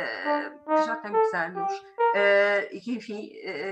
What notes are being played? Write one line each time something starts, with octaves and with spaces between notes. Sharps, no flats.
D4
D#4
A4
G4
A#4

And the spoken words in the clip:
que já tem muitos anos, uh, e que, enfim,